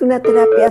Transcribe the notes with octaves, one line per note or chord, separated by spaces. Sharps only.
A4
C#5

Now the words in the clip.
una terapia